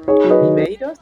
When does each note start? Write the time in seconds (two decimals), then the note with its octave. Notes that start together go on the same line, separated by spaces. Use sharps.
0.08 D#4 G#4 C#5
0.24 F#3
0.30 B4 D#5
0.41 D#3